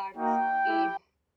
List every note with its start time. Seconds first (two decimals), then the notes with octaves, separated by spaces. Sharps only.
0.16 A#3 D#4 F#4 G5
0.67 E4 G4